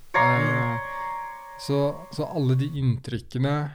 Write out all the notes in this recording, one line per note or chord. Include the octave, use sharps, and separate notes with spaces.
C#5 D5 A#5 C6